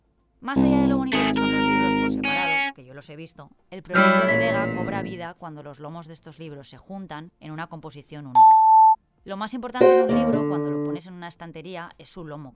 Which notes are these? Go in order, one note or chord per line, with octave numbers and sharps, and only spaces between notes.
C2
G#1 A3 G#4
A#4
C#4
F#3 G3 E4 C#5 E6 F6 G6
A1 A#2 B6
A5
F#4 C5 G5
D#2 A#3
D3